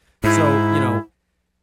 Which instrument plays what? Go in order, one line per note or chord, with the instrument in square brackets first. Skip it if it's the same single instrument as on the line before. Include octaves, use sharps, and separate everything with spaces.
[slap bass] G#2 [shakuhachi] E4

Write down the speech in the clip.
So, you know,